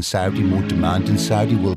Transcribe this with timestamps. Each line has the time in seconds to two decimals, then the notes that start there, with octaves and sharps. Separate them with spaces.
0.17 G#2 D#3 G#3 C#4
0.88 E3 A3 C#4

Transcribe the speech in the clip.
Saudi, more demand in Saudi will